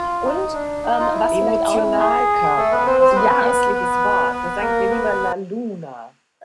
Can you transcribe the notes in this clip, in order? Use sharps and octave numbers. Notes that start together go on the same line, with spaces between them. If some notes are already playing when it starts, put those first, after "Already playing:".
Already playing: F4
D#4
D4
D#4
F4
E4
G#4
A3 A4
B3 B4
C4 C5
C4 C5
B3 B4
B3 B4
B3 B4
B3 B4
A#3 A#4
B3 B4